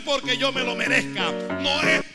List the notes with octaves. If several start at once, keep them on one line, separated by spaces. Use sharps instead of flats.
C#3
F#3 A#3 D4
C#3
F#3 A#3 D4
F#2
D3 F3 G#3 C#4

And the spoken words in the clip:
porque yo me lo merezca, no es